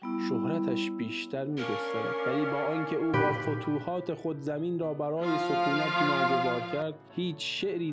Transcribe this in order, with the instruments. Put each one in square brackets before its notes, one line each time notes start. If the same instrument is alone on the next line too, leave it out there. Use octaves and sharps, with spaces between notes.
[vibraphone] G3 B3 E4
[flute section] C#4 D4 F5 [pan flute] A#4
[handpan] A#2 D#4 [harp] G4 B4
[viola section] F3 F4 F5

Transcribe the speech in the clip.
شهرتش بیشتر میگسترد. ولی با آنکه او با فتوحات خود زمین را برای سکونت ناگوار کرد هیچ شعری